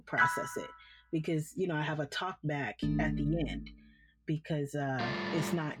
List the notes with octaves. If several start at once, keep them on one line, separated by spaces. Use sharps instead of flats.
B5 E6 F#6 G#6 B6
G#1 D#3 A3 D4
G3 A3 F4